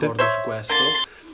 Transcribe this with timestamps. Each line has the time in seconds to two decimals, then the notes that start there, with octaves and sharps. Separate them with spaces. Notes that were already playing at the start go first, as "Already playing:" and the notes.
0.19 C5 C#5 E5
0.69 D3 A#3 C6 A6